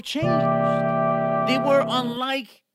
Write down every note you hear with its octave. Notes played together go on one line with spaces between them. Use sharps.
C3 E3 A#3 G4 D5 E5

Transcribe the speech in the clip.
changed. They were unlike